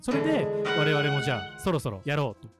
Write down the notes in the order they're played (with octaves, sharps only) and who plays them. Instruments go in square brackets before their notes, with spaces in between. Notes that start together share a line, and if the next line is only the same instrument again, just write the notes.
[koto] B2 D3 E3 [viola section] G#3
[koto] A#4 B4 [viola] F#5